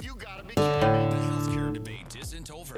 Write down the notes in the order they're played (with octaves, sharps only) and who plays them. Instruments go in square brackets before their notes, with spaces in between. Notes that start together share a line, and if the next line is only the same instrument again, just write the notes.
[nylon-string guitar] D3
[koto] A2